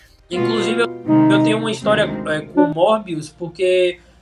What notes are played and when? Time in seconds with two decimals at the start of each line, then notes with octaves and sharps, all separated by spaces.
0.33 B2 G#3 B3 F4
1.07 C3 D#3 G#3 D#4
1.82 D2 C3 D#3 G#3 C4
2.57 D4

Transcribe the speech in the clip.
Inclusive, eu tenho uma história é, com Morbius, porque